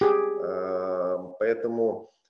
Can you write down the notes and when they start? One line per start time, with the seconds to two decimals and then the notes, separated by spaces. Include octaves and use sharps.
0.01 G4 G#4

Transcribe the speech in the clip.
Э, поэтому